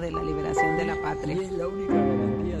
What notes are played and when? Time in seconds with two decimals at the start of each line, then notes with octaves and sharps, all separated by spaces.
0.14 G4 D6
0.57 G#4 B4 G5 B6
1.51 G4
1.89 G#2 C#4 D#4 F4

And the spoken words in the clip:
de la liberación de la patria. Y es la única garantía